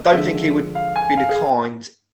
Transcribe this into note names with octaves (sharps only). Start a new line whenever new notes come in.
D3 F3 G#3 E5
F5
G#5
F5
G#4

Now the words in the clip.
don't think he would be the kind